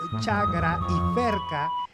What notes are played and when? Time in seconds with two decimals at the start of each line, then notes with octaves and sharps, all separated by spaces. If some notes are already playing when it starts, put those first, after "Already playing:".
Already playing: D#6
0.12 A2
0.30 G#2
0.35 G2
0.46 F2
0.58 E2
0.70 E2
0.81 F2 C#6
1.27 B5